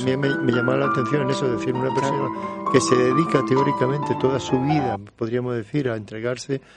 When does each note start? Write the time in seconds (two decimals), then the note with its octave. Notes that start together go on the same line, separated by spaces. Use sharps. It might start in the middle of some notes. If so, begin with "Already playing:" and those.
Already playing: G3
0.22 E3 F#6
0.53 A2 F6
0.84 A2 D6
1.13 G3
1.44 E3
1.74 A2 A#5
1.89 A#5
1.98 B5
2.05 A2
2.20 C6
2.35 G3
2.43 C6
2.65 E3 C#6
2.88 D6
2.96 A2
3.11 D6
3.26 A2
3.34 C6
3.56 G3 B5
3.88 D3
4.03 A5
4.18 F2
4.48 F2 G#5
4.69 F#5
4.78 G3 G5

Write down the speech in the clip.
A mí me, llamaba la atención eso, decir, una persona que se dedica teóricamente toda su vida, podríamos decir, a entregarse,